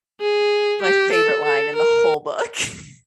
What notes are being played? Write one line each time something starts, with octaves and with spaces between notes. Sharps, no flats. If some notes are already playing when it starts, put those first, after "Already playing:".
G#4
G4
A4
A4
A#4